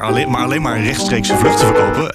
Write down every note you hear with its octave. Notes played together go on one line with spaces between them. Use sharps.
G#2 G4
D#3
A#3
G3
G#2 F#4 G#4
G#4 A#4
D#3 A4 B4
A4 B4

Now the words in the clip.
Alleen, maar alleen maar rechtstreekse vluchten verkopen...